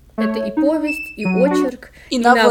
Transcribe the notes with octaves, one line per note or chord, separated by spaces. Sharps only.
A3 C#5
D#4
E7
F#3 D#7
D4 F#4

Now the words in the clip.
Это и повесть, и очерк, и, и новелла.